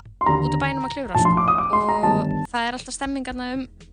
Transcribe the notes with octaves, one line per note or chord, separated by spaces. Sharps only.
C6
D#2 D3 A#5
A#1 A2 A5
C6
D6
D#6
D6
C6
A#5
G1 G2 D#3 A5